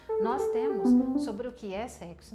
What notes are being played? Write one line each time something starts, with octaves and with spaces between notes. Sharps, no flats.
A4
G4
A4
A4
G4
B3
C4
D4